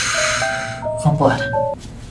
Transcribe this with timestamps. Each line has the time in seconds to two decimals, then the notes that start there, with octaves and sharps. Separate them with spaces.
0.14 D#5 E5
0.41 E5 G5 G6 C7
0.82 D#5 E5 A#5
1.38 C#5 G6
1.53 C#5 D5 A5